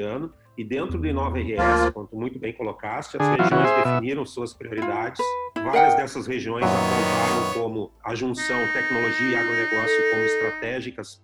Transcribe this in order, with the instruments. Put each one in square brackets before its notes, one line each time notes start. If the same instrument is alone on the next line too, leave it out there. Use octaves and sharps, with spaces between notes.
[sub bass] E2
[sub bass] D2 [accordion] F3 A#3 F4
[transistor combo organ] D3 G#4
E3 F#3 F4
C#3 E3 F#4
G#4 C5 E5
B2 E5
[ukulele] E4 F4
B4
E4
A#4 D#5 F#5 G5
[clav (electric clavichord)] F#2 A#2 F#3 [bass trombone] D#3 [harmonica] B3 C#5
[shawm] D#4
[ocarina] F4
A4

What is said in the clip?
ano, e dentro do Inova RS, tu muito bem colocaste, as regiões definiram suas prioridades, Várias dessas regiões apontaram como a junção tecnologia e agronegócio como estratégicas